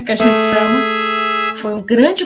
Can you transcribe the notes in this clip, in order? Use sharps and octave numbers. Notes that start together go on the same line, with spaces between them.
A3 G#4 E5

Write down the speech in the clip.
que a gente chama. Foi um grande